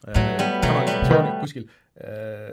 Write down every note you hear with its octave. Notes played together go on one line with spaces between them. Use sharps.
A2 F#3 A3
G3 B3
B2 F#3 A3
G3 B3
C3
D#3